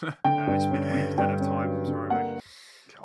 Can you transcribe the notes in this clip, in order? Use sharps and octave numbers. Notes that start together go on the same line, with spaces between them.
D3 G5
G2
C#4
D3
G2 G5
C#4
F#3
D3
A#3 F#5